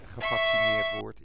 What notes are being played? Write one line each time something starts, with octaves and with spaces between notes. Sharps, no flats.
E5 C#6